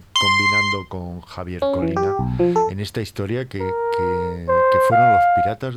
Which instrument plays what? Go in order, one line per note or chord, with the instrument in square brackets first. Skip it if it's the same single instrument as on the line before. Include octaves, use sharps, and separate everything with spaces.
[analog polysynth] C6
[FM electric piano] C#4
E3
G4
B1
F3
A4
[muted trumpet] A#4
C5
F5